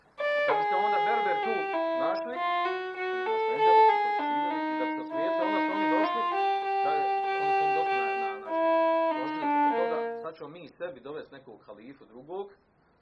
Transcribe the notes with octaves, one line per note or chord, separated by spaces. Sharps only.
D5
G#4
G4
E4
F4
F#4
F#4
A4
A4
G#4
D4
D#4
E4
D#4
D#4
F4
G4
G4
G4
G4
E4
D#4
D4
A#3